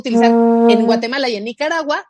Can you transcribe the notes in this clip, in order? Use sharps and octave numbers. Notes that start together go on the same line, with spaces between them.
A#3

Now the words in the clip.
utilizar en Guatemala y en Nicaragua